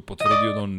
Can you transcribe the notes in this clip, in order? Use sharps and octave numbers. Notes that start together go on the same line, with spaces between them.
D#5
D#6
D5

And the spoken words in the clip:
je potvrdio da on